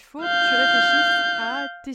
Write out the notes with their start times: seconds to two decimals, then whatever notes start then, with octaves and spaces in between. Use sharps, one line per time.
0.23 F5 G6